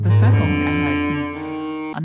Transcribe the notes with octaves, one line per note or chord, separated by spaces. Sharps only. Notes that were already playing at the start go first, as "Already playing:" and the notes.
Already playing: G#2
A#2
B2
F2 D3
D#3